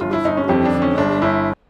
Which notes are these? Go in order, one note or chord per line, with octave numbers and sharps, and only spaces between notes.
G1 F4
E4
G1 D#4
C#4
F2 G4
D4
D3
C#4
G1 D4
G1 E4